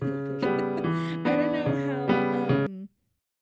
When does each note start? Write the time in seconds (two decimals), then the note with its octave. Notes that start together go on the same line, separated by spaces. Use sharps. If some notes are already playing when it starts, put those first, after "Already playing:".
0.01 C#3
0.42 G3 B3
0.84 E3
1.25 B3 D4
1.66 C#3
2.08 G3 B3
2.49 C#3